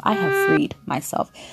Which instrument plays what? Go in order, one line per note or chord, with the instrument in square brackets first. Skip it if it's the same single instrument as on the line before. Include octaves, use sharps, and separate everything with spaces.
[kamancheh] G4